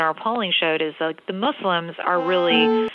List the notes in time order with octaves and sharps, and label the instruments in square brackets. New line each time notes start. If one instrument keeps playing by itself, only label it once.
[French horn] C4
[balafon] A#3 [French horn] A4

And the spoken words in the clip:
our polling showed is that the Muslims are really